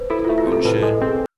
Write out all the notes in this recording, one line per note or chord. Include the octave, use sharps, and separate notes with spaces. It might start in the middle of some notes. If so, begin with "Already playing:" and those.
Already playing: B4 C5
E4 A4
F4
A3
F4
C3 A4
A2 B4
G#3 A4
C4 G#4